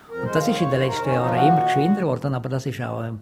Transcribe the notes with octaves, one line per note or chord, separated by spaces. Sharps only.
F2 A#4
G#3 C5
D#3 F5
F#2 C#5
F#2 C5
D#3 A#4
D#3 C#4
F3 D#4
A#2 F#4
A#2
A#2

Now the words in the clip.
Und das ist in den letzten Jahren immer geschwinder geworden, aber das ist auch